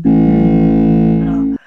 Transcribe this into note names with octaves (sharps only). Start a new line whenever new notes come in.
A1